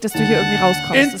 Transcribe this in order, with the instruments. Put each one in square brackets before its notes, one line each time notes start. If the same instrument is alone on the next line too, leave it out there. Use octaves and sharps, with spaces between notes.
[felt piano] D#2 D3 [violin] F#5 [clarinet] A5